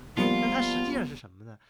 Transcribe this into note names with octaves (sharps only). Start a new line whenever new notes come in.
F3 G3 A#3 B3 F4